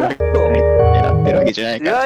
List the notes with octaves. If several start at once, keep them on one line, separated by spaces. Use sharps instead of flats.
D#2 G#4 A#4 D5
E2 A2 F#5 C#6
D#3
G3 C#5 D5